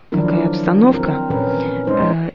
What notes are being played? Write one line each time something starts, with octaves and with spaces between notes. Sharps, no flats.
D#3 F3 F#3 D4 E4 A#4
C4 A#4
A#2 E3 C#4 A#4 B4
G#3 C#4 D#4 C5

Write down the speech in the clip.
какая обстановка. Э,